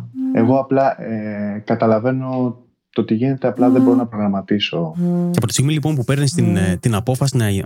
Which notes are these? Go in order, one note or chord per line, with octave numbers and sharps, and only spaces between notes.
C4
C4
F3
F3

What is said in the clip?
Εγώ απλά ε, καταλαβαίνω το τι γίνεται, απλά δεν μπορώ να προγραμματίσω. Και από τη στιγμή λοιπόν που παίρνεις την, ε, την απόφαση να,